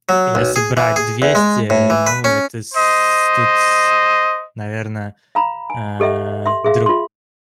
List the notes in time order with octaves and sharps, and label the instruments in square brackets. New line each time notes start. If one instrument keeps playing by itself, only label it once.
[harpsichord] F#3
B1
G#4
E3
G#4
E2
G#3
A2
E3
B4
C#4
[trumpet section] C5 D#5
[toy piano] F5 A#5 B5
G#5
G4 A4 D#5 E5 F#5
E5 C6
G#4 E5 F5
F4 C6